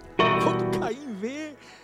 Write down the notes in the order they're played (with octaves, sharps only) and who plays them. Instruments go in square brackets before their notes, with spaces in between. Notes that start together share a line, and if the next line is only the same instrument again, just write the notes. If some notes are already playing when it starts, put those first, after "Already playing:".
[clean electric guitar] B2 E3 G3 [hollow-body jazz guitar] F#4 A#4 [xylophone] E5 C#6 D#7